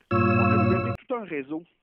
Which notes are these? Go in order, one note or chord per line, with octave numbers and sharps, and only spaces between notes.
G2 A#2 F4 C#5 E6